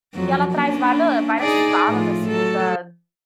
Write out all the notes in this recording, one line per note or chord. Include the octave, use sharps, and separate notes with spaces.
F2 F#3
A#3 C#4 D4
D#4 G#4 D5
A2 F3 F4
F#3 A4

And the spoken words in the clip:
E ela traz várias, várias falas assim da,